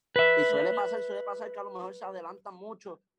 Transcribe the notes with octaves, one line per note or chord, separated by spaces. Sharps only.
B4 E5